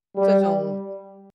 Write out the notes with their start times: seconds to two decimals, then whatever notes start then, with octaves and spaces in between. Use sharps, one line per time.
0.16 G3